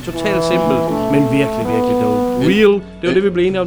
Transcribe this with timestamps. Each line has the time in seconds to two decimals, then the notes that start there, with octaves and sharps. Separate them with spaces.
0.14 E3
0.89 A3
1.65 B3